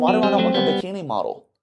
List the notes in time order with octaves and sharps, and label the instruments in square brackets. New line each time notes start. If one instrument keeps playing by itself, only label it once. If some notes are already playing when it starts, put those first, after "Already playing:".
Already playing: [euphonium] B3
[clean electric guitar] F#3
[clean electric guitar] G3 [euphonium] C4
[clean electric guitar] F#3 A3
G3 B3